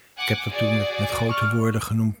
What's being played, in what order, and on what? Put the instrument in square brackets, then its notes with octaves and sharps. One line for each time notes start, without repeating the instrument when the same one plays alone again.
[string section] F#5 G#5 D6
F#4 G#4 D5
[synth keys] C#6 F6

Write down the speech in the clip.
Ik heb dat toen met, met grote woorden genoemd.